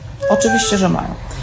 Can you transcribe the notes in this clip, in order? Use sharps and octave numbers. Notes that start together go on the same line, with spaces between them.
C#5
G5
A4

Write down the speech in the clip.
Oczywiście, że mają.